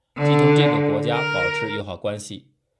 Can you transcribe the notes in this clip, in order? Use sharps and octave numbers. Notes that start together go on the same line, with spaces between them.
D3
A#4